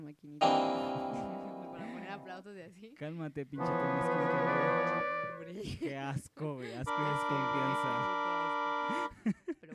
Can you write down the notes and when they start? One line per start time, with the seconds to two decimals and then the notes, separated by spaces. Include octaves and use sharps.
0.41 D#3 E3 G3 A#3 C4 D4
3.59 E3 F3 B3 B4 C#5
4.47 D5
6.87 D4 A#4 B5 D6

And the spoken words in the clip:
maquinita de- de- para poner aplausos de así. Cálmate, pinche Toño Yo Esquinca, soy la güey. muchedumbre. Qué asco, güey. Asco y Ya sé, güey, desconfianza. qué puto asco. Pero